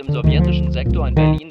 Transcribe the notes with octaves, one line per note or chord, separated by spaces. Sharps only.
D3
D2 D3 D#3
F3
C2 A#2
D#3